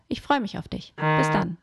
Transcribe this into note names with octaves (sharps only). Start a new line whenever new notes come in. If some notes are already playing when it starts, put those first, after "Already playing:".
D#3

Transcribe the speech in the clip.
Ich freue mich auf dich. Bis dann.